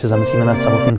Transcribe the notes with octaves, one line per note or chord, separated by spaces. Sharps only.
C3 A#3 C5
D5